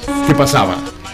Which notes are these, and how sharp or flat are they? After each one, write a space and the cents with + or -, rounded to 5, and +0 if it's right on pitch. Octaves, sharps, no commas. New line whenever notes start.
C#4 +25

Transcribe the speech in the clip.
¿qué pasaba?